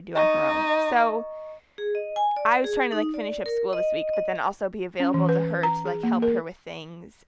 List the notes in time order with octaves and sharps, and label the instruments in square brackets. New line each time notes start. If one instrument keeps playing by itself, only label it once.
[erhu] D#4 [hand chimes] D#5 A#5 C#6
[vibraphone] G#4
D#5
G#5
D5
G#4
D#4
D5
A#4
D#5
D#5
[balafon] C#4
E3
B4
A#5
G#4
A#3
A#4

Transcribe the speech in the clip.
do on her own. So I was trying to like finish up school this week, but then also be available to her to like help her with things.